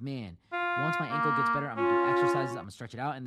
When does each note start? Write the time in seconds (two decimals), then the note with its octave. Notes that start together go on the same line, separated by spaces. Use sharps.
0.53 F4
1.11 A#3
1.77 C#4 F4